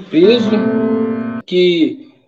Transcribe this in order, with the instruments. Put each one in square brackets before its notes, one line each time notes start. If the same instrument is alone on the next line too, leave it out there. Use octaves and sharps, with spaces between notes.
[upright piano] A#2 [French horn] A3
[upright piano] C3
A#2
C3